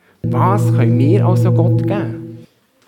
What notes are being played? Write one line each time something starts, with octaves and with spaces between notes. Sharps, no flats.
A#2 E3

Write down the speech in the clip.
Was können wir also Gott geben?